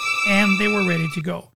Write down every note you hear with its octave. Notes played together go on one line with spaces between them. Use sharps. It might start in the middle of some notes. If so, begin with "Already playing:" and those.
Already playing: D6 E6